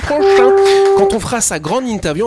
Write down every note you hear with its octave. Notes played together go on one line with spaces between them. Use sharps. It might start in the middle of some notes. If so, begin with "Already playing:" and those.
G4